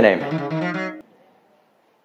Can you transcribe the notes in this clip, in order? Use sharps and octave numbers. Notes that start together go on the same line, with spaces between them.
C#3
D#3
C#3
D#3
F3
F#3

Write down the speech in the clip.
an amen?